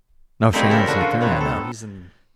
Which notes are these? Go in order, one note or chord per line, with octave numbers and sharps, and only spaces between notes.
G3 A3 A#3 C4 D#4 E4
C#3 A4 A#4
D3 F3 D4 F#4
F4
F#3 B3 C4
A4